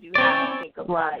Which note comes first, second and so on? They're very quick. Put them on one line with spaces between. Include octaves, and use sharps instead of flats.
D5 C4 C#5 E4 C#4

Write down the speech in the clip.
You have to think of Right.